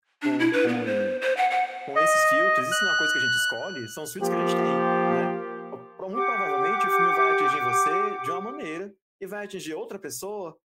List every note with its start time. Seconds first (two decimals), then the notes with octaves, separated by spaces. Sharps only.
0.22 D4
0.40 E4
0.53 B4
0.68 B3
0.86 C5
1.22 C5
1.37 F#5
1.51 F#5
1.96 D#5
2.72 F#6
4.20 F3 A#3 G4
6.14 G4 F#5 D6